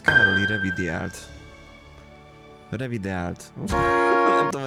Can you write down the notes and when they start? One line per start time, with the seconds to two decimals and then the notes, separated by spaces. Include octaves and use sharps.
0.08 G6
3.72 C#4 F4 A#4 C#5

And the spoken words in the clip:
Károli revidiált. Revideált. nem tudom,